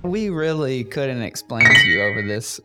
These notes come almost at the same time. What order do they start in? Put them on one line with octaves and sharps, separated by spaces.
C#7 A#6 B6 F#7